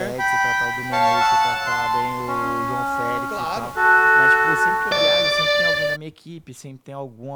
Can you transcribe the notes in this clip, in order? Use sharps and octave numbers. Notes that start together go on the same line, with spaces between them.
G5 B5
C#5 F5 A5 C#6
F#5 E6
C6
C#4
F#4 A4 F#6
D5